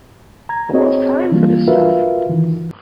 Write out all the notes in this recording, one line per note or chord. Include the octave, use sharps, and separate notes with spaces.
A#5 G#6
C4 F#4 G#4 C#5 D#5
E3 F#3 G3 A#3 D4 F4
F4 F#4 A#4 B4 E5 F5
D#3 E3